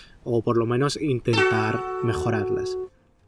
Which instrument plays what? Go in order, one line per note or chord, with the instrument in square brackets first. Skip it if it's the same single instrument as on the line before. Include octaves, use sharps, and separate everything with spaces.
[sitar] F#4 A4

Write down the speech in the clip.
O por lo menos intentar mejorarlas.